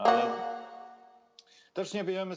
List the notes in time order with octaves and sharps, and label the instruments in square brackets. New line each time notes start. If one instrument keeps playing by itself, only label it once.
[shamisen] A#3 F#4